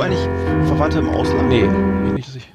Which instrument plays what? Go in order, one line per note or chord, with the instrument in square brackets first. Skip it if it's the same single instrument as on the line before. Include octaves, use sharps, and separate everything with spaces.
[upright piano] F1
D#2
D#3
F1
G3
D#3